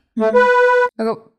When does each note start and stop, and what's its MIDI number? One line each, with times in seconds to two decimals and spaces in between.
0.20 0.29 57
0.35 0.85 71